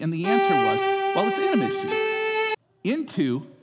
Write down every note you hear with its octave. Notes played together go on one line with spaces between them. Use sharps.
G4
G4
A4